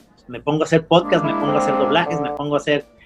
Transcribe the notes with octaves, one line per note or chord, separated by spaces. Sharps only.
G#3 A#3 D4
E4
C4
D3